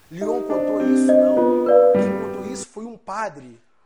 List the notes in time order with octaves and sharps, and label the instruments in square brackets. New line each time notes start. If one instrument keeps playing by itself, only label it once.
[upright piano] D#4 [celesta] G4
[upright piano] D4 [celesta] C5 D#5
[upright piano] C4 [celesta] G4
[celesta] C5 D#5
[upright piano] B3 [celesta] F4
[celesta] B4 D5 F5
[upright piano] G3